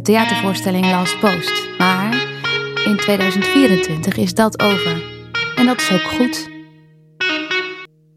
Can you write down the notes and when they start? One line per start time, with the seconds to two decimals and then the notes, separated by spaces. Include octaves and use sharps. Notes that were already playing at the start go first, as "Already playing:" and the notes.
0.19 A#3
0.83 F#3
1.05 G#4
1.26 G#4
1.48 G#4
1.80 A#4
2.12 G#4
2.45 A#4
2.77 A#4
2.99 G#4
3.20 F#4
3.42 F#4
4.60 A#4
4.71 G#4
5.35 A#4
5.57 G#4
5.79 D#4
7.21 F#4
7.29 D#4
7.51 F#4